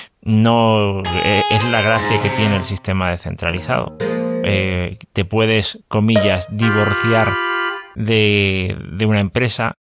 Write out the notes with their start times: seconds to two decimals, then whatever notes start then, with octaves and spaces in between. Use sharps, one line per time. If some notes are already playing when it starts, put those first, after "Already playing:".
1.07 G#4
1.62 C5
1.98 G#2
2.21 C3
3.49 D#2
4.00 F3 G#3 A#3
6.16 D#5
6.61 F4 G4 B5